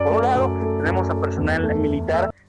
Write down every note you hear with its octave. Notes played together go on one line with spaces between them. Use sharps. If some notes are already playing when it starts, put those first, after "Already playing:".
Already playing: F#2 D5 D6
A3
F#2
A3
F#2
A3
E2
A3
A3
A3 E5 E6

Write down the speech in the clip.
Por un lado, tenemos a personal militar